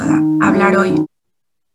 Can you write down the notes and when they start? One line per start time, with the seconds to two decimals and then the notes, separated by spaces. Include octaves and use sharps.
0.05 D#3
0.47 F#3 A3 D4
0.89 D#3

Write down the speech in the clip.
a hablar hoy.